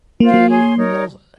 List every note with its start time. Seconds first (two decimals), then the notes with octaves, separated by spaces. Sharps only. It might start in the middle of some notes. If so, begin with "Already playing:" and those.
0.19 A#3 F4 C5 F5
0.34 A#3
0.48 G#4 C#5 G#5 C6
0.76 D#4 A#4 C#5